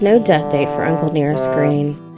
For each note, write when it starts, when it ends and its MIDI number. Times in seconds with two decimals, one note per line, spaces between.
0.11 1.23 50
1.31 1.68 48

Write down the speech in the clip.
no death date for Uncle Nearest Green.